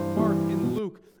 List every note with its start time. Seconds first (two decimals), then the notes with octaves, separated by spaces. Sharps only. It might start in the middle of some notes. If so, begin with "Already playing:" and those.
Already playing: G2 E3 C5
0.16 E3 G3
0.63 B2